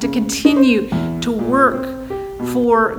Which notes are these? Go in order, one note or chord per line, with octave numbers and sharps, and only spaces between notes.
C#3
D#4
C5
E2
A#2
C4
G4
B2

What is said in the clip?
to continue to work for